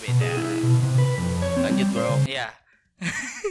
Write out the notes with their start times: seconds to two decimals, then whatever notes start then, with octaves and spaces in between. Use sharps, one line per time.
0.08 B2
0.21 G#4
0.37 E4
0.63 B2
0.82 C3
0.98 B4
1.18 F2
1.42 C#5
1.57 C4
1.71 G3
1.96 C5
2.09 C#3